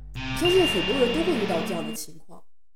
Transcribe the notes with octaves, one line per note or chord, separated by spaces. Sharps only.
C3
F#3 A3 F7